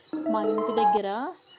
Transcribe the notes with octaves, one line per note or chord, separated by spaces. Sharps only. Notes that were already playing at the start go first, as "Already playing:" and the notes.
D#4
E5
A4
C6
G#5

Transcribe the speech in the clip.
మా ఇంటి దగ్గర